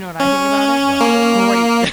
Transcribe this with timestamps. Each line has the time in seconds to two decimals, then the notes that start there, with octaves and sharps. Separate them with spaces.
0.20 C#4
1.01 A#3